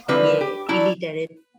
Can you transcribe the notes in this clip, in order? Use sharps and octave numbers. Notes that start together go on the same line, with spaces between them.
D3 F3 G3 C4 E4 B4
G4
F#3 G3 E4 A5